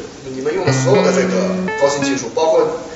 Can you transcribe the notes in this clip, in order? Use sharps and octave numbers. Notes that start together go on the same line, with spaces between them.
C3
F#3
A4
C#4